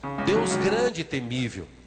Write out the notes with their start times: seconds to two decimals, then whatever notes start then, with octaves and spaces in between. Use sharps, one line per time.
0.03 C#3
0.18 C#2
0.36 F#3
0.51 C#2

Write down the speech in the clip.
Deus grande e temível,